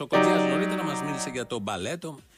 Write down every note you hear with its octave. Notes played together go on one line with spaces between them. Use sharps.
F#3 D#4 G4 D5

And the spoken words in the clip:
Ο Κοντζιάς νωρίτερα μας μίλησε για το μπαλέτο,